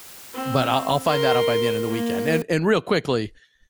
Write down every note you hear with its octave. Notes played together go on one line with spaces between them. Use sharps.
C4
A#4 C6
A#3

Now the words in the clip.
but I'll, I'll find that out by the end of the weekend. And and real quickly,